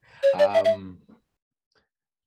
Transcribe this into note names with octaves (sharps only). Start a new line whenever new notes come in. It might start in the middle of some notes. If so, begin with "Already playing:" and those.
C#5
D5
E5
E5